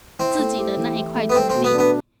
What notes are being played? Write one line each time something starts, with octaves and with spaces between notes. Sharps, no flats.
C4 E4
A3
G4
E3
E4
A3
B3
A3 C4
C4
B2
B3
B3 D4